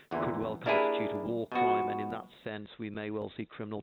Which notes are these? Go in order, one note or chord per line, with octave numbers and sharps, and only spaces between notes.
E2 A#2 D3 E3
A#3 D4 E4 G4 G#4 B4
B2 F3 F#4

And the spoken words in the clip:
could well constitute a war crime, and in that sense, we may well see criminal